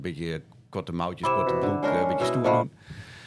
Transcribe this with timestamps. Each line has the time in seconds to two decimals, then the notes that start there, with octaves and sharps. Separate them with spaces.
1.23 C3 E4 B5 D6 E7
1.46 B2
1.63 D3
1.83 G#3 C#4 D4 A#4
2.20 B2 E4 D#5
2.44 A#2 D3 A3 A#3 C5 D#5 B5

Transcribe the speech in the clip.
beetje korte mouwtjes, korte broek, een beetje stoer doen.